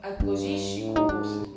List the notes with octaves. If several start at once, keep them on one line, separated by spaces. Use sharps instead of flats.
G2 D4
A2
D#4
G#2 D4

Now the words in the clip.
logístico Sim.